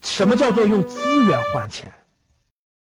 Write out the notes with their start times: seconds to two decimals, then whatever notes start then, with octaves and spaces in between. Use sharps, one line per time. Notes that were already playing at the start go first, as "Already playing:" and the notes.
0.20 B3
0.98 D5